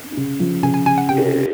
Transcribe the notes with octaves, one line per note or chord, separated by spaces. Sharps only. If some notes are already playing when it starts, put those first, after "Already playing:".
C#3
F3
C#3 G#5
G#5
C#3 G#5
F#5
C3 G5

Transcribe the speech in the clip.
e,